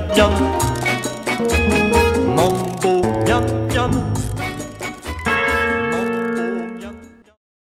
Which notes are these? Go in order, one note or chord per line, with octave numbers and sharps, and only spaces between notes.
A#4 D#5 C#6 F#7
G4 A#4 D5
D#4 F4
A#3
G#3
A#4
C4
F#4
F#4
A2
G#1
A#3 A4 C#5